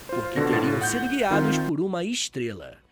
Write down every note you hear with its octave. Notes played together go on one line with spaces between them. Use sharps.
F4 C5
B2 D3 F#4 A#6
A2 F4 A6
F#5 G6
D#3 C4 F4 G6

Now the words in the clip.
porque teriam sido guiados por uma estrela.